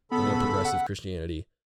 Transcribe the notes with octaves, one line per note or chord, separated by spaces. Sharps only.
C#3 B3 A4 B5
F#5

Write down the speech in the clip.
the more Mhm. progressive Christianity.